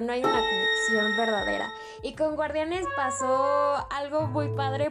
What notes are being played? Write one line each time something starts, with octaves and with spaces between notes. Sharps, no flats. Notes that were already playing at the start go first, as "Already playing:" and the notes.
A4 A#6
C#5
C5
A2